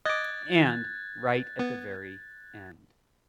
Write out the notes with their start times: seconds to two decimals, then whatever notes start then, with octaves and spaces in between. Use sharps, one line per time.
0.05 D#5 D6 F#6 G#6 A6
1.59 B3